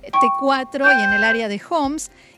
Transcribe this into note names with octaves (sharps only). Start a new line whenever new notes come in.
G5 C#6
C5 G5 F#6 G6